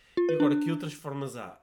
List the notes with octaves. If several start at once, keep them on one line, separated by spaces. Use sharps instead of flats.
F4
B4
D4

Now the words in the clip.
E agora, que outras formas há?